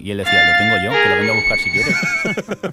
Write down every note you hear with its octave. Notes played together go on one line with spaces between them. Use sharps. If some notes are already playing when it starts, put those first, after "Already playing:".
F5 A6
G#4 A#4
C#7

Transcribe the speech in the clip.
Y él decía, lo tengo yo, que lo venga a buscar si quiere.